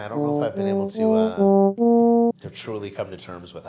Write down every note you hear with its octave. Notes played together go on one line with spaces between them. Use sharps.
D3
G3
A3
G3
A#3